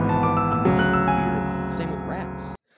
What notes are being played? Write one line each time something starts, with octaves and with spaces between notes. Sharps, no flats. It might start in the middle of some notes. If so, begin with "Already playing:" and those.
Already playing: G#1 G#2 E3 B3
A5
D6
E6
E6
D2 C#3 F#3
F#6
E6
G#5